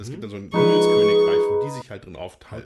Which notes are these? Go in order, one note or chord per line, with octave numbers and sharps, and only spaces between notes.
F3 G#3 D#4 F4 G#4 B4 C#6